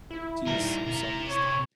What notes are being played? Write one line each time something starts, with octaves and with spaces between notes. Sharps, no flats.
E4
G3 D#4 A#4
C3 A#5
C#5